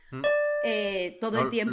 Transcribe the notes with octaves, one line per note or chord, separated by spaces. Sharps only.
D5